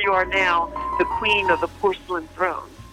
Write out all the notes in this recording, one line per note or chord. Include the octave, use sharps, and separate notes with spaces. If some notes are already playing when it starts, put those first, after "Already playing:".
B5
C6
B5
A#5
A#5
A#5